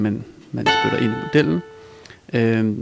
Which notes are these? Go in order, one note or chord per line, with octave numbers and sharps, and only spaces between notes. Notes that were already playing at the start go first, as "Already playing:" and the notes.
A4 F#5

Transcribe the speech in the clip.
man, man spytter ind i modellen, øh,